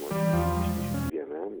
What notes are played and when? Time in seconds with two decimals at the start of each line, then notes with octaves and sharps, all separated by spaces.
0.11 E3 G3 G4
0.33 E2 F3 F4
0.56 G#3
0.79 E1
0.94 C#4